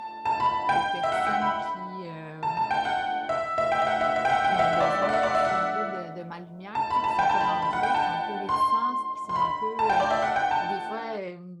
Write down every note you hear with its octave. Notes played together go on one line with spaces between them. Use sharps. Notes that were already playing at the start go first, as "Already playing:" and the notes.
Already playing: A5
A5
B5
G5
E5
F#5
G5
B5
A5
A5
G5
F#5
E5
E5
G5
E5
F#5
E5
E5
G5
F#5
G5
F#5
E5
E5
D5
D5
F#5
E5
D5
E5
F#5
A5
B5
A5
G5
A5
B5
B5
F#5
G5
A5
C6
C6
B5
A5
G5
D5
E5
F#5
G5
A5